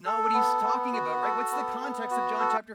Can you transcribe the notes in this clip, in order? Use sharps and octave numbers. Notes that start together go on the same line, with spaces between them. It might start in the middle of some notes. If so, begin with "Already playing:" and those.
A4
B3
B3
F#4
A4
B3
B3
F#4
A4